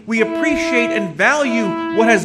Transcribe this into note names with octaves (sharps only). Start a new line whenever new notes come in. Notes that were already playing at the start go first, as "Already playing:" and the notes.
E4
E4